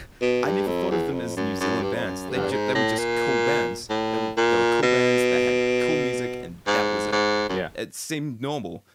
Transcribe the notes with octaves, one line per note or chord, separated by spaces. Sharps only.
B2
G2
F2
E2
F2
F#2
F#2
G2
F2
F#2
G2
G#2
A2
A#2
A2
A#2
B2
G#2
G#2
F#2